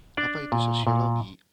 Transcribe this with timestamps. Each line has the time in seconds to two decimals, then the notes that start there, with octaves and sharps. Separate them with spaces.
0.17 D4 D5
0.52 A#2
0.87 A#2